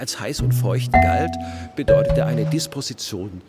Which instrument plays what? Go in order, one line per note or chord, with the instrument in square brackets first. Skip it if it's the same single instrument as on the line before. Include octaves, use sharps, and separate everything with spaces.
[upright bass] B2
[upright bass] F2 B3 [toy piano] E5 F#5
[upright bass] D3 [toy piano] C#5
[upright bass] D#3